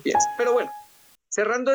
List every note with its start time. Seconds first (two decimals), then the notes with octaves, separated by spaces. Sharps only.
0.15 G#5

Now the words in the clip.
piensa. Pero bueno, Cerrando